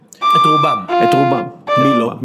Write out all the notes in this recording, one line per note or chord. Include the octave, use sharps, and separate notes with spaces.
D6
F4
D5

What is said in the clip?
את רובם. את רובם. את מי לא? רובם.